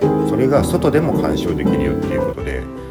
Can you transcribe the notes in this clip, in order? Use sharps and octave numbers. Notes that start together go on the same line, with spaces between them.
D#2 D#3 G#3 C4 G#4
E1 E2 C#3
C2 C3 D#3 F#3 A3
F#2 D3 F#3 A3 C4
C5
B4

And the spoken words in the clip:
それが外でも鑑賞できるよっていうことで